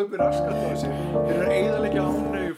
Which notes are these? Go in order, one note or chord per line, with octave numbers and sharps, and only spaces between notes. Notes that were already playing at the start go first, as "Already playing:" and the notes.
D2 D5 F5
F3
A3
D3
D2
F3
A3 A#4 D5
D3
D2 A#4 D5
A3
D2
D3
D2
A3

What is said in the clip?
upp í raskat á sér. Þeir eru að eigðalegja ánægju